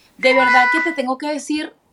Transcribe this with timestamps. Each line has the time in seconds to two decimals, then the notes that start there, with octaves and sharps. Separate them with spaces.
0.23 C7
0.31 B5
0.39 F#6
0.48 B6